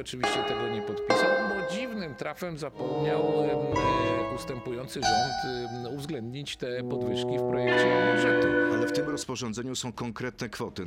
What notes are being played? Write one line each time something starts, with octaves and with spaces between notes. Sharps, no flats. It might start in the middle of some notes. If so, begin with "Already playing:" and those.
G#4
C5
G#2 D3 A#4
G#1 E3 C#5 B5
F#5 G5
B2
D4 F4 B4 B5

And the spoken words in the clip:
Oczywiście tego nie podpisał, bo dziwnym trafem zapomniał y, ustępujący rząd uwzględnić te podwyżki w projekcie budżetu. Ale w tym rozporządzeniu są konkretne kwoty.